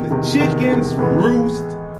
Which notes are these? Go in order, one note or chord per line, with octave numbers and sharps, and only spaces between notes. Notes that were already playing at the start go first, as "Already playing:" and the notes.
Already playing: E2 C3 D#3
E2 C3 D#3
E2 C3 D#3
E2 C3 D#3
A2 E3 G#3 B3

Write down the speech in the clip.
The chickens roost